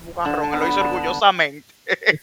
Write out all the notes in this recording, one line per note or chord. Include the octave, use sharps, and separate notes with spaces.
D3 A5
A5
B3
B5
D3 A5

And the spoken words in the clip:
bugarrón, él lo dice orgullosamente.